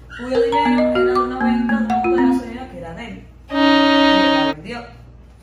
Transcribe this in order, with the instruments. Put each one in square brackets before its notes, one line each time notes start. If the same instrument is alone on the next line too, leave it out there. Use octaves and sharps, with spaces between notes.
[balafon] A#4
A#5
B3
D#5
F#4
D6
A#3
A3
F#5
F4
C4
[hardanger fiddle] C#4 D#4